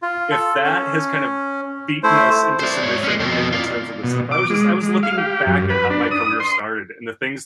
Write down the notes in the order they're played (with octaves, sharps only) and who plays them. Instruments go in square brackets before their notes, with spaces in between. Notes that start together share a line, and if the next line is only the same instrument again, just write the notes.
[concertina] F4
A4
C#4
A3 E4 C5
[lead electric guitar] C5 D5
G#2 C#5
G#3 C#4
F2 B2
F4 D5
[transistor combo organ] B2
D6
G#3
G#3
F5
G4
F#2
B4
D4
D#6
C6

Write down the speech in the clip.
if that has kind of beaten us into submission in, in terms of this stuff. I was just I was looking back at how my career started and the things